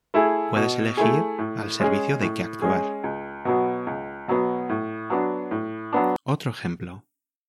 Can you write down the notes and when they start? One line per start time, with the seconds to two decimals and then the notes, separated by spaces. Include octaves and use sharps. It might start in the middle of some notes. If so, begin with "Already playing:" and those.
0.14 A3 E4 G#4
0.56 B2
0.97 A3 E4 G#4
1.38 A2
1.80 G#3 C#4 G#4
2.21 A2
2.62 G#3 C#4 G#4
3.04 C#2
3.45 B2 F#3 B3
3.87 C#2
4.28 B2 F#3 B3
4.69 A2
5.10 F#3 B3 D4
5.51 A2
5.93 F#3 B3 D4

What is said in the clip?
puedes elegir al servicio de qué actuar. Otro ejemplo.